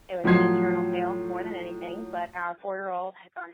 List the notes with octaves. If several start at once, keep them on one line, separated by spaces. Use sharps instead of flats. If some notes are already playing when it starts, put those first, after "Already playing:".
A2 F3 F#3 C6 G#6 C7